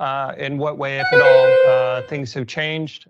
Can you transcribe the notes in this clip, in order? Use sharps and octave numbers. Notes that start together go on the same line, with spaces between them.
F#5
B4
C5